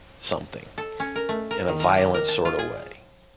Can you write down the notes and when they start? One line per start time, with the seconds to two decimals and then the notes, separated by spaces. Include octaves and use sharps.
0.78 A4
1.00 C#4
1.16 A#4
1.29 A3
1.51 A#4
1.68 D#3
1.80 A#4
1.97 G4
2.14 A#4
2.29 A5
2.45 F4
2.59 G#4